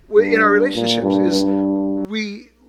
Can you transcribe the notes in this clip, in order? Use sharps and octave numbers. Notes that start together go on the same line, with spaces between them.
G2
A#2
G2
G2